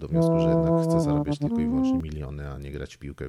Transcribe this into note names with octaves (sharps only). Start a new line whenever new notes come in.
E3
D3
D3
D3
A#3
C4